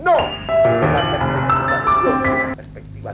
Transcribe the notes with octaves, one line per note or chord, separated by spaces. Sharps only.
F7
E5
A#2
D#2
F#7
F1
E6
A6
D6
C4
B6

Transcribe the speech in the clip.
no en la perspectiva de Dios y en la perspectiva